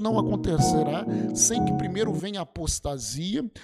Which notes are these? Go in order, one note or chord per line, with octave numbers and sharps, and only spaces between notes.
B2 A#3 D#4
G#2 F3 A#3 D#4 F#5
A#2 F3 G#3 D#4
F2 C#3 G#3 D#4 F#5
D#3 F#3 C#4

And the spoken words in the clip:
não acontecerá sem que primeiro venha a apostasia